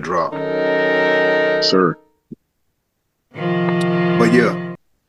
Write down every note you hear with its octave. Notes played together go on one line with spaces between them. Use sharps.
D#3 F#3 C#4 D#4 A4 A#4
C3 D#3 F3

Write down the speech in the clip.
dropped. Sir. But yeah,